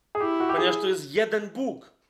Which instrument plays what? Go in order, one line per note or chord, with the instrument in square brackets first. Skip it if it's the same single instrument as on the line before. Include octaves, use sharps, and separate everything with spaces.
[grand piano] G#4
[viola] E4 [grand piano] G4
[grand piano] F#4
G4
G#4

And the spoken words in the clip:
Ponieważ to jest jeden Bóg,